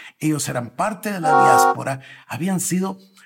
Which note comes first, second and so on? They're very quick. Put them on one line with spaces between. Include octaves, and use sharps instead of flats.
C4 A#4 F#4